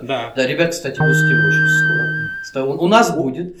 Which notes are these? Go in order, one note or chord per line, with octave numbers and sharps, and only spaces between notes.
D#3 G6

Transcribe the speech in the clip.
Да. Да, ребят, кстати, будет Steam Watchers скоро. Кстати, у, нас будет.